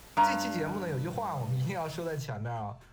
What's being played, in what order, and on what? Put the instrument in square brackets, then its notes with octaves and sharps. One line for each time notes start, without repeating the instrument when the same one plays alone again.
[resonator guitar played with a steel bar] G2 A#5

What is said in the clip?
这期节目呢，有句话我们一定要说在前面啊。